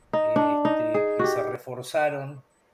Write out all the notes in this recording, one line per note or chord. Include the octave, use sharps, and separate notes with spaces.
D#4
D4
D#4
G#4
F#4 G4